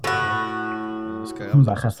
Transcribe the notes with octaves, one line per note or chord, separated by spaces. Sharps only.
A2 F#4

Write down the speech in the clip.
donde nos bajas